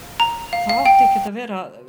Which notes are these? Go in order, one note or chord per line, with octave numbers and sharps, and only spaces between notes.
A#5
F5
F5
G5